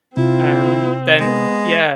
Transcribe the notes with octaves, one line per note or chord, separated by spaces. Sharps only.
C3 C4 E4 F4
G#3 B3